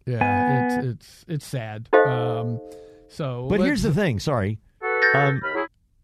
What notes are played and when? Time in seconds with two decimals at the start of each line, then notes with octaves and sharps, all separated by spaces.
0.21 B3 G#5
1.93 D#4 G4 A4 C5 D#5 F5
4.83 F#4 A4 B4
5.02 G6 A6 A#6
5.42 D#2 B5 F6
5.54 F#3 E4 G#4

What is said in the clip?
Yeah, it's it's it's sad. Um, so, But let's- here's the thing. Sorry, um,